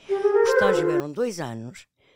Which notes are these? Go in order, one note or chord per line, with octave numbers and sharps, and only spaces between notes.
G4
G#4
A#4
C5
B4
A4
F4